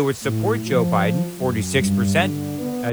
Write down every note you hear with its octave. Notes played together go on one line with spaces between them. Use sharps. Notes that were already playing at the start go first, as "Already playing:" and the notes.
A2
F3
F#2
G2
D3
B3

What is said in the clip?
would support Joe Biden, 46% uh,